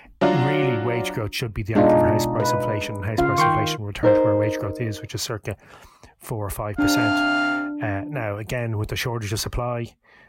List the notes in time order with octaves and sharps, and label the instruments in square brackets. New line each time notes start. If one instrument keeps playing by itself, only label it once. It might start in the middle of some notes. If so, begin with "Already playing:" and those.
[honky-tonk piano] F#3 D4 F4 F#4
[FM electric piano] B2 F4 [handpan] G#3 D4 D#4
[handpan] B4
[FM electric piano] C#3 [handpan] F4 F5
[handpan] D#3 [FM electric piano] G5 C6 C#6
[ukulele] D#4 A#4 C5
[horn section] C3 F5 [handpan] D4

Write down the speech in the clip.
really wage growth should be the anchor for house price inflation and house price inflation will return to where wage growth is, which is circa four or five percent. Uh, now, again, with the shortage of supply,